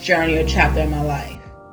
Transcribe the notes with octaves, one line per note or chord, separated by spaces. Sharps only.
C2